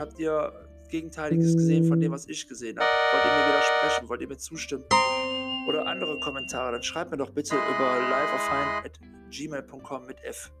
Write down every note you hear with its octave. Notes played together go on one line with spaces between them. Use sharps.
E3
A#4 D5 D#5 F#5
C4 A#5 C6 D#6 F7
G#3 E4 D#5 B5 C6 F#6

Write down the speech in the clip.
Habt ihr Gegenteiliges gesehen von dem, was ich gesehen habe? Wollt ihr mir widersprechen? Wollt ihr mir zustimmen? Oder andere Kommentare? Dann schreibt mir doch bitte über liveofhine.gmail.com mit F.